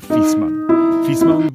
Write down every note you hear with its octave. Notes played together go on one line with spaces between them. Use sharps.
D#4
E4
E4
D#4